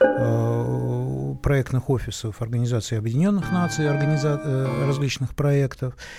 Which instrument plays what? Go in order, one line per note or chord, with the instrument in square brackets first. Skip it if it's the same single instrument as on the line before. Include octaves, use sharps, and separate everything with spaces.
[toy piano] D4 C5
[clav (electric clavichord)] A2 [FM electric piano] D3 A3 [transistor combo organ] G5 D6
[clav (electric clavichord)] D#4
[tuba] A#2 [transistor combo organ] C5 C#5 D6 [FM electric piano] G#5 A5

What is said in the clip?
э, проектных офисов Организации Объединенных Наций, организа... э, различных проектов,